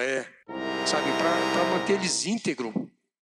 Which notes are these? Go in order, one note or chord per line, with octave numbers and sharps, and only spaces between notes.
C2 G#2 C3 E4 A#4 A#5